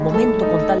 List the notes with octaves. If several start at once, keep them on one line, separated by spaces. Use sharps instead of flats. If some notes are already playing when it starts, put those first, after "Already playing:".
Already playing: A2 G#3 D#4
A4
D#4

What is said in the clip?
momento con tal